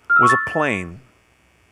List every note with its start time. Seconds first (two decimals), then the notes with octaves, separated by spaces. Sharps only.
0.10 F6
0.16 E6
0.23 C#6
0.29 A6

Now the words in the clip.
was a plane,